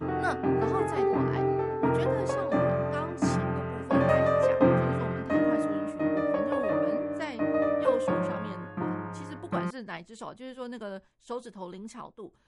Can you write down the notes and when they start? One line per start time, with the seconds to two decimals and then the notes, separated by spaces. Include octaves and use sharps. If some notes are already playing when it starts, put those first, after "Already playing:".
Already playing: F2 C3 D#3
0.08 F#4
0.43 F2 C3 D#3 G4
0.61 A4
0.74 A4
0.79 G#4
0.96 G4
1.13 F2 C3 D#3 G4
1.36 G4
1.59 A4
1.83 F2 C3 D#3 A#4
2.06 C5
2.29 C#5
2.52 F2 C3 F3 D5
3.22 F2 C3 F3
3.91 F2 C3 F3 C#5
4.01 D5
4.09 D#5
4.26 D5
4.43 C5
4.60 F2 C3 F3 C5
5.30 G2 D#3 D#5
5.99 G2 D#3 D#5
6.17 D5
6.34 C#5
6.52 C#5
6.63 D#5
6.69 G2 D#3 D5
7.39 G2 D#3 D#5
7.54 D#5
7.62 D5
7.85 C5
8.08 G#2 F3 C#5
8.77 G#2 F3
9.52 F3